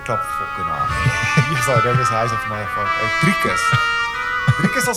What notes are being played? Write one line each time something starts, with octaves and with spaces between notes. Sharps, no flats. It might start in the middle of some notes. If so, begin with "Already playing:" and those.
Already playing: C#4
E6
D#6
D4 C#6
D6
D4 D#6
E6
C4 E6
D#6
D6
B3
E4
A#4 E6
E6
D#6
D6
B4 D#6
E6
D#6
C#6
D6
D#6
D#6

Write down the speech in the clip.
klap fucking hard. yes, daai ding is hy's 'n motherfucker. Uh, Driekus. Driekus sal